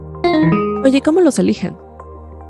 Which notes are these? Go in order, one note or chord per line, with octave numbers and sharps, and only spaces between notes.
F4
D#4
E3
G#3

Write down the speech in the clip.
Oye, ¿cómo los eligen?